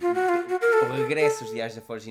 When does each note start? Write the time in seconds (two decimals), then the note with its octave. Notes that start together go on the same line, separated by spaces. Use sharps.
0.01 F4
0.14 F#4
0.29 F4
0.49 F#4
0.61 A#4
0.73 A4
0.97 A4
1.20 A4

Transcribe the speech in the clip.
o, o regresso aos diários da Forge